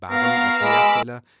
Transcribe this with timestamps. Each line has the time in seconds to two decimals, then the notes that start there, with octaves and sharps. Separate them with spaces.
0.10 B3 F#4 A#4 F5
0.61 G#3 B5 D6 E6